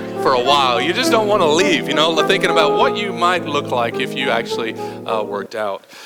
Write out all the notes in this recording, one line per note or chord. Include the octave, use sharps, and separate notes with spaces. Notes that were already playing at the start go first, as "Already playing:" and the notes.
Already playing: A2 F#3 A3 C4
G4
A2 F3 A#3 F4
F#4
B2 G#3 C4 E4
E3 G3 B3 D4
D#4
E3 A3 C4 G4
G#4
A#2 F3 A#3
A2 E3 G#3 C4
D#3 G#3 B3 G4
G#4
A2 F#3 B3 A4
G#4
A#2 G3 B3 A#4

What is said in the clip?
for a while. You just don't want to leave, you know, thinking about what you might look like if you actually uh, worked out.